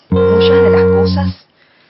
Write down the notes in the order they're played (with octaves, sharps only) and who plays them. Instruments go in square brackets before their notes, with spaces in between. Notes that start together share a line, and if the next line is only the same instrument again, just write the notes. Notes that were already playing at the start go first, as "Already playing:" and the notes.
[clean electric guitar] F#2 C5 [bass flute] A#4